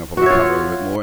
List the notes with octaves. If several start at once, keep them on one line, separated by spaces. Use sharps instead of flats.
F4 F#4 C#5 E5